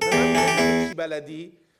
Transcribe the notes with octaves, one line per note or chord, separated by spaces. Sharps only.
A4
E2 G4
E3 A4
G4
E2 E4